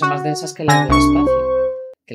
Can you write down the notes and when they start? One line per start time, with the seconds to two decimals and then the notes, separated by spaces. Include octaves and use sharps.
0.02 F#4
0.68 D3 G#5 A#6
0.89 C2 D4 C#6
1.27 C5